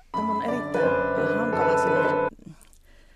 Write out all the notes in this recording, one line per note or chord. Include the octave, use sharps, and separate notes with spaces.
F#2 B5
D3 D5
B4
F#2 C5
D3 B4
F#2 A4
B4
A4
D3 B4
C5
B4